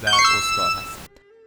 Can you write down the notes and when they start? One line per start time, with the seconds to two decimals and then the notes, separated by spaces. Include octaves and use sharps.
0.07 G6
0.13 C#6
0.19 C7
0.25 E6